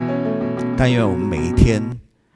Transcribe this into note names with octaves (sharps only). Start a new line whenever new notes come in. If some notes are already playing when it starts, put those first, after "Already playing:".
Already playing: B2 E3
C#4
A3
B2
B2
B2
F#3
B2
F#3
B2
B2
B2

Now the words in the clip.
但愿我们每一天